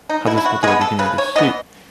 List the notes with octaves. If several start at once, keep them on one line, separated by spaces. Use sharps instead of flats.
D#4
B2 E4
E4
F#4
G#3 B3 G#4
A4
C#3 B4
C#5
E3 B3 D#5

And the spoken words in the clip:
外すことができないですし